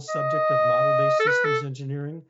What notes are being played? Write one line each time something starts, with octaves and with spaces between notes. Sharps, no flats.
D#5
A4
B4
A4